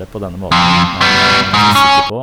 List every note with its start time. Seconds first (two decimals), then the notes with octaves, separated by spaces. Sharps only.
0.52 F2
1.01 G3 B3
1.54 G#2
1.75 C#4